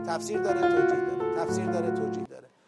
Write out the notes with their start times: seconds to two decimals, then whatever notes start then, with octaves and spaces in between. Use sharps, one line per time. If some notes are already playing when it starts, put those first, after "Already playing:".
Already playing: A2 F4
0.34 F#4
0.49 F4
0.63 F4
0.77 F#4
0.91 F4
1.20 A4
1.48 A2 F#3 F#4
1.67 F4
1.86 F#4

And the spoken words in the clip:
تفسیر داره توجیه داره. تفسیر داره توجیه داره.